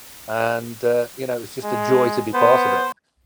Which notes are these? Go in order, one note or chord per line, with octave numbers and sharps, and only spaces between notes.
G#3
B3 C5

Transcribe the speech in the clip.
and uh, you know it was just a joy to be part of it.